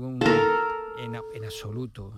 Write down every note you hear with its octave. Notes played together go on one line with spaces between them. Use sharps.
A4 A#4